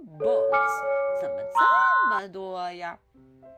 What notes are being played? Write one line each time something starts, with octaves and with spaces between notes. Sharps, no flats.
A4 C#5
G#5 D6 F6 C#7
C#5
A#5 C6 E6 F#6